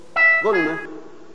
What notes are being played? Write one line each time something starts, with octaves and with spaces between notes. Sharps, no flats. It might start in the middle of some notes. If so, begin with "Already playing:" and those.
E5
G#4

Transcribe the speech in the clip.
ظلمة.